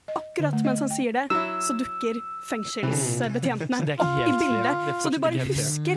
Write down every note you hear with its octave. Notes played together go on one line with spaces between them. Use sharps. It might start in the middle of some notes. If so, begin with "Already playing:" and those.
D#5
D3
A3
D#5
G5
F#3 E4 E6
C3 E3
F4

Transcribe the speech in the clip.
akkurat mens han sier det, så dukker fengselsbetjentene Mm. Opp i bildet. ja. Så du bare husker.